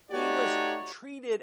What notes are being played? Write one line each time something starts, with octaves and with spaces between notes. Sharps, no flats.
A3 D#4 F#4 G4 C#5 D5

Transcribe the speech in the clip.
he was treated